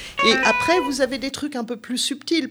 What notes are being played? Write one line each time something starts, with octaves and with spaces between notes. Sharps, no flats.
C#5
C4
B4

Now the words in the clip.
Et après, vous avez des trucs un peu plus subtils.